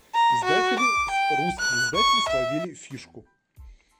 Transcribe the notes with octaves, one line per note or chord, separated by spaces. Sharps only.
A#5
F#4
D6
G5
F#6
C#6
E5